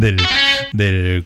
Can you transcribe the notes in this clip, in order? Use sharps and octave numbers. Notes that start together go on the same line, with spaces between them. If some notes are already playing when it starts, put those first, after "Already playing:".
A4
F#4
C4
C#4